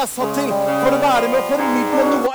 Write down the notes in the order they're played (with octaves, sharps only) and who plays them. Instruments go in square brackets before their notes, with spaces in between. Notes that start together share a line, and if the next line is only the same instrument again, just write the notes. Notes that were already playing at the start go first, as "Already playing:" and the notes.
[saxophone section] C#3 [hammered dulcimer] G#3
[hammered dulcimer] G3
[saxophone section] C#3
[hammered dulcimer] B3
[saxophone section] F3
G#2
[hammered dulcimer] D4
[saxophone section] B2 [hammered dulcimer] C#4